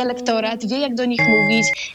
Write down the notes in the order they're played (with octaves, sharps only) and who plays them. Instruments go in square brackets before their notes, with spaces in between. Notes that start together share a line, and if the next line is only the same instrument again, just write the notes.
[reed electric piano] B3
[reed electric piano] D#3 C#5 G#5 [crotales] C7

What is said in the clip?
elektorat, wie jak do nich mówić,